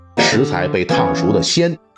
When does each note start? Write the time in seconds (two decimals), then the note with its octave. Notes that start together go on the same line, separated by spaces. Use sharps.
0.17 D#3 F3 F4 G4 D5 F#5
0.32 D3
0.89 E3 F3 B3 C#4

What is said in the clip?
食材被烫熟的鲜